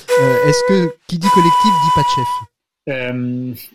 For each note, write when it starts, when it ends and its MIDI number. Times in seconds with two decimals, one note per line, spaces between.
0.09 0.87 71
1.25 2.37 83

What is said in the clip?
Euh, est-ce que qui dit collectif dit pas de chef? Euh,